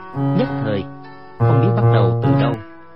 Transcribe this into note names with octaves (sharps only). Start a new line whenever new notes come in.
C#3
A#2
A#2
C#3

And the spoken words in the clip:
Nhất thời, không biết bắt đầu từ đâu.